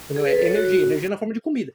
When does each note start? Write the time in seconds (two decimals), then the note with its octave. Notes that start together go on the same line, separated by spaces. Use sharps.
0.16 G#4
0.26 B4
0.36 A4
0.46 C#5
0.55 F#4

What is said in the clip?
Entendeu? É energia, energia na forma de comida.